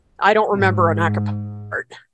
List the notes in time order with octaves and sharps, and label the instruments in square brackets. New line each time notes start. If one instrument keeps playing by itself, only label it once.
[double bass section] G#2